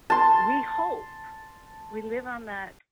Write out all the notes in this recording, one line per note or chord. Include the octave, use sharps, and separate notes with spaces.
A5 C6